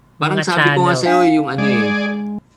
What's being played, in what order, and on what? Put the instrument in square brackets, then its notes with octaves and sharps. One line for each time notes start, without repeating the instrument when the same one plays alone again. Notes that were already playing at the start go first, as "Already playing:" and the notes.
[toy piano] D4 F5
[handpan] G#3 [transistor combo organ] G#4 D5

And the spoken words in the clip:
Parang sabi ko nga channels. sa'yo yung ano eh,